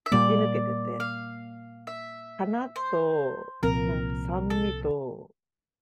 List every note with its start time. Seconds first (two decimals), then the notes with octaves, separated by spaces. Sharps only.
0.06 E5
0.12 A#2 G3 A#3 D5
1.00 F5
1.87 E5
2.76 C5
3.62 C2 A#2 F3 C4 A#4
4.50 A4